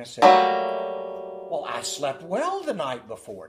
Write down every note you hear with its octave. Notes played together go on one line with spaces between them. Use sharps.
F#3 G3 A3 A#3 F#4